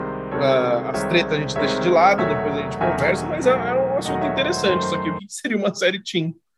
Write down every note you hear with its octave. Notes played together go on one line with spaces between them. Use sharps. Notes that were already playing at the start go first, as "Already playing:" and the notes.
Already playing: C2 C3 D#3 G#3 C4 C5
C2 C3 D#3 G#3 C4 A4 C#5
C2 C3 D#3 G#3 C4 C#5 E5
C2 C3 D#3 G#3 C4 C#5 E5
E1 E2 D#3 F#3 A3 C#5 E5
E1 E2 D#3 F#3 A3 E5 G#5
E1 E2 D#3 F#3 A3
E1 E2 D#3 F#3 A3 D#5 F#5
C#5 E5
C5
C5
F#2 D#3 A3 C5
C5
C5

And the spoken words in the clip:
ah, as tretas a gente deixa de lado, depois a gente conversa, mas é, é um assunto interessante isso aqui. O que seria uma série teen?